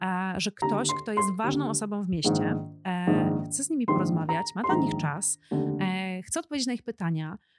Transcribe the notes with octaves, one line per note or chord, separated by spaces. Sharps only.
D#2 D3 A#5
C6
C6
D#2 D3
A#1 G#2 D#3
A#1 G#2 D#3
A#1 G#2 D#3 C6
A#5
C6
A#1 G#2 D#3 A#5
F1 D#2 D3